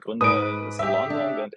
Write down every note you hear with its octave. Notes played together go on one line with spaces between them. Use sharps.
G#2 B4 D#6 D7
G4 E5
D4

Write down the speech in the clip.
Gründer, ist in London, während